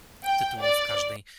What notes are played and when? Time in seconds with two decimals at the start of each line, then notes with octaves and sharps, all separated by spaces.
0.24 G5
0.61 D5